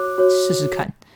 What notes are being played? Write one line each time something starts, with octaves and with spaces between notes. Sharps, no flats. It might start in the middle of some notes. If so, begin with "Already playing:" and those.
Already playing: F#4 C#5 D6 F#6
F#4 C#5